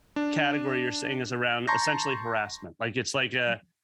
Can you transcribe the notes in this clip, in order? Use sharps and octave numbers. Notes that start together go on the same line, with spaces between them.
D4
A5 A#5 C6 C#6 G6 A#6